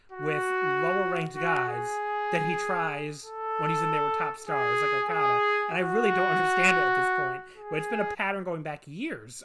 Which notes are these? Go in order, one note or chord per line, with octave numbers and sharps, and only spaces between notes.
F#4
F#4
G#4
A4
G#4
G#4
F#4
G#4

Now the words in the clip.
with lower ranked guys than he tries when he's in there with top stars like Okada. And I really don't understand it at this point. But it's been a pattern going back years.